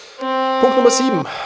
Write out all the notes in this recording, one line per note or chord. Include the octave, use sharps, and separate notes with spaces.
C4